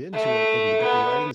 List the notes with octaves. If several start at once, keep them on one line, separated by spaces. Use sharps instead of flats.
A3
B3